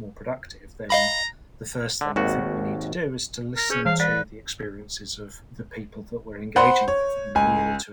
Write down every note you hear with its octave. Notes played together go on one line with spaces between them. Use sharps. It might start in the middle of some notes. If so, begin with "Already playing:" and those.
D#5 F5 A#5 B5
D3
G#1 D#2 F#4
A#4
C#4 G#4 G6
E3 F5
B4 D5 A6 B6
C5 F#5 B5 C6
C#5
C#2 G#5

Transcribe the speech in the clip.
more productive then the first thing I think we need to do is to listen to the experiences of the people that we're engaging with and really to